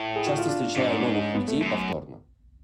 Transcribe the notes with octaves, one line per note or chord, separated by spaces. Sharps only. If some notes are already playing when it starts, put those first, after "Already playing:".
Already playing: A2
G#4
F#4
F4
D4
G#2 D4
C#4
D4
B3
A3
F#2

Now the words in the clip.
часто встречаю новых людей повторно